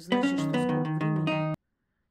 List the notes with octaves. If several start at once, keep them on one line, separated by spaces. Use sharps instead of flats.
B3
F#2 C#4
D#3
F#2 B3
D#3
D#3
D#3
F#2
D#3 D#4